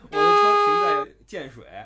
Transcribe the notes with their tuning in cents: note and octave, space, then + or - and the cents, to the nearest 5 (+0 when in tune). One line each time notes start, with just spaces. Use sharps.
G#4 -15